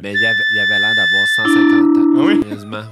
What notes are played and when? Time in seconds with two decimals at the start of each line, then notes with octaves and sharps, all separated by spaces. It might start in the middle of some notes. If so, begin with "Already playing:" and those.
0.14 A6
1.45 D4 E4